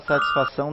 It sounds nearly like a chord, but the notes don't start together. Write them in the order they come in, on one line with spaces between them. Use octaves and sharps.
F6 F#6 D#6 D6 F7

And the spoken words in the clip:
satisfação